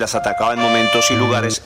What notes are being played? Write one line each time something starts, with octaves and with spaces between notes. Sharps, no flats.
F5
D5
A2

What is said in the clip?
las atacaba en momentos y lugares